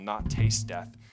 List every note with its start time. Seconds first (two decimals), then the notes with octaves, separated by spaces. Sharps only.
0.19 F3
0.26 D3
0.32 A#2
0.38 A2
0.44 A#3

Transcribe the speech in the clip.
not taste death